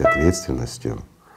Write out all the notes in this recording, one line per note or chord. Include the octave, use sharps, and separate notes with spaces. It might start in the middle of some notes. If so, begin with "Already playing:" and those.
E5